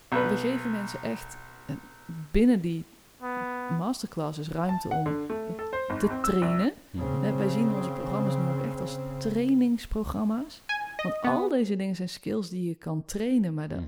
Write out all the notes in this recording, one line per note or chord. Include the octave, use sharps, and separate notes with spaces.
B1 B4
B3
A5
F#5
D3
A3
A4
C5
G#1
C4
E6
C2
C#3 C4
G#5
D#5
B3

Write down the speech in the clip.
we geven mensen echt eh, binnen die masterclasses ruimte om te trainen. Mhm. Wij zien onze programma's nu ook echt als trainingsprogramma's. Want al deze dingen zijn skills die je kan trainen, maar dan Mhm.